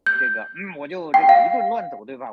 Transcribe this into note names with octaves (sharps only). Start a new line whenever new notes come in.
G6
G5
F5